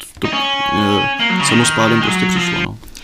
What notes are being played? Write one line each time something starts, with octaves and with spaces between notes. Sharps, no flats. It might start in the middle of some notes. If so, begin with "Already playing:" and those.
D#4
C#4
A#3
F#3
C#3
D#3
G#3
F#3
F3